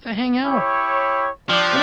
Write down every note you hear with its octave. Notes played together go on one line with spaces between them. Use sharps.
E4 G4 C#5
F3 D4 G4 D5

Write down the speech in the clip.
to hang out. What